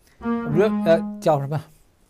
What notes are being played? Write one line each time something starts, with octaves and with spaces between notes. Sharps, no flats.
A#3
G#3